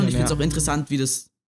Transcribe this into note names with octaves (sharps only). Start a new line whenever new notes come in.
A#1 D3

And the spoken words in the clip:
den, Ich finde es ja. auch interessant, wie das.